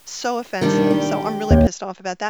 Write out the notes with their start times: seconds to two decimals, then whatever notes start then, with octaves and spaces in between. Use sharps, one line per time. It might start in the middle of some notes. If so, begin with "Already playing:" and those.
0.61 D#3 G3 D4
0.91 G4
1.51 D#2